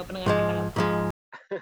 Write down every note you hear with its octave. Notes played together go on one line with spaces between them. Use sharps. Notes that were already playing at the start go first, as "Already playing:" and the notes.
G#2 F3 G#3
G#2 F3 G#3